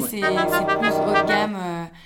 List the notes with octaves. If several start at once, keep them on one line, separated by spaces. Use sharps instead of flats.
F#2 D#3 G3 D#4
E4
F4
G4
F#2 D#3 G3 G#4
G4
F#4